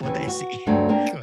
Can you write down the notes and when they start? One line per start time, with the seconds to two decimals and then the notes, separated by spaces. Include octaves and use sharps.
0.03 D#2 C#3 E3
0.28 F#4
0.67 D2 G2 F#3 A3 D4
0.89 A#3 C4 D4 A#4